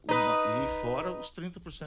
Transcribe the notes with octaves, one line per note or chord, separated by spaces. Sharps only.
D#4 B4